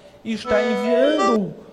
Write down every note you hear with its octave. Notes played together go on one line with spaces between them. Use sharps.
B3 E6
A#4 B4 E5
E4 G#4 D5
G4